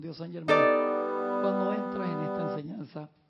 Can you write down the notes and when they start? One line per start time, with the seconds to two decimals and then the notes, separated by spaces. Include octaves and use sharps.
0.48 G3 B3 D#4 A4 D5